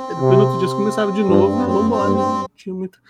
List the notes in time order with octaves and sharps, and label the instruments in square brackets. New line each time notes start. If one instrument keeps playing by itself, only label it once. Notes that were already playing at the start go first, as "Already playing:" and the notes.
Already playing: [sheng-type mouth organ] C4
[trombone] C3
G2
[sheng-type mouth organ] B3
[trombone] F#2 [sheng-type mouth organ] C4
[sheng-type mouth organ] C4
[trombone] G2
[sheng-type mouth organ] C4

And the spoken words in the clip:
Aí depois no outro dia você começava de novo e vambora. tinha muito...